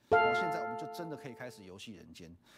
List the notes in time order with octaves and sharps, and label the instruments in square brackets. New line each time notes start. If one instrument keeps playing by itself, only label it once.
[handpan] A4 F5